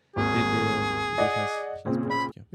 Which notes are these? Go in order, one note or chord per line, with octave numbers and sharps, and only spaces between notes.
G#1 D#2 G#4
D5 D#5 F#5
A#2 C#3 C4
B5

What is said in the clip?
det, det, det känns, känns bra tycker jag.